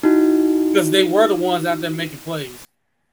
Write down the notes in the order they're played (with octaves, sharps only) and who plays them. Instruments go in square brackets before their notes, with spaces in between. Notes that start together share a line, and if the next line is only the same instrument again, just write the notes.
[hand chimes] D#4 E4 F#4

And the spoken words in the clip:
Because they were the ones out there making plays.